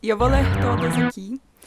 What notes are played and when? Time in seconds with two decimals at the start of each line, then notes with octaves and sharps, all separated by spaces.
0.20 B1
0.33 F#2
0.51 G2
0.77 E3
0.93 B3